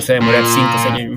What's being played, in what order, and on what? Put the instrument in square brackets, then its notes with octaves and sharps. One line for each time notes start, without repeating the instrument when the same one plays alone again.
[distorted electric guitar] A#2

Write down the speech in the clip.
se va a demorar cinco o seis años